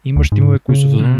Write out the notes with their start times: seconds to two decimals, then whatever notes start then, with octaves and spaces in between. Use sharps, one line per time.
0.16 D2
0.32 G#2
0.69 C#3